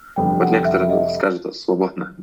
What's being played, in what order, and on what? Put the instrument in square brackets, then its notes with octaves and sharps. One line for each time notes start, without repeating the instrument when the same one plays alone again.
[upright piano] F1 F2 D3 G3 B3 [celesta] G5
[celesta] F#5
E5
D#5